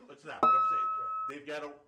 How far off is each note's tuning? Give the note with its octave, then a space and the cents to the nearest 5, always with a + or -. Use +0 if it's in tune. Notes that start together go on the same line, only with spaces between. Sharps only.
E6 -35